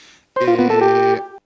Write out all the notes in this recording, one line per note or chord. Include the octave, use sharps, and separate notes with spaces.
C5
F4
B3
A4
G4